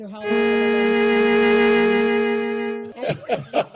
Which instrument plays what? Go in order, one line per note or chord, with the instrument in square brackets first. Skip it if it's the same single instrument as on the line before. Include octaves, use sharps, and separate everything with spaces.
[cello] A#3 G#4